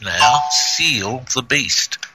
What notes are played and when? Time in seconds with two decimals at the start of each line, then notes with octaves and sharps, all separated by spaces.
0.20 F#5 A5 C6 F7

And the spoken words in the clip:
now, seal the beast.